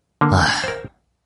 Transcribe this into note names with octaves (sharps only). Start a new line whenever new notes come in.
D3 A#3
A#4 C5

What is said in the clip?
：“唉。”